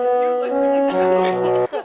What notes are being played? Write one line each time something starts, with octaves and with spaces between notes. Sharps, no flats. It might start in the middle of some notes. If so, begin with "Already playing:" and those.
Already playing: B3
C#4
F#3
B2